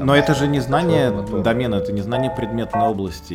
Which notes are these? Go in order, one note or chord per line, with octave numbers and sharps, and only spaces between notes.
C#5 D#5 E5 G#5 A5
B4 A#5
A#4
B4
C5 E5 G#5 A5
C#5 F5 A5 A#5 C#6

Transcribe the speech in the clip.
но это же не знание домена, это не знание предметной области